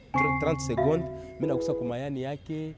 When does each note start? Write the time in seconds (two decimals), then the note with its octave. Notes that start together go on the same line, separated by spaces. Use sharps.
0.14 D#2 C#3 C4 G#5 C#6 C7
0.77 F#4 E5 F5
1.42 E4 G#4 B4